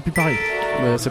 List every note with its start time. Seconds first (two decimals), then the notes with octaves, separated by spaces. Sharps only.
0.16 A4 A#4 B6 D7
0.48 F#4 D5 E5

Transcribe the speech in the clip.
plus pareil. Euh, c'est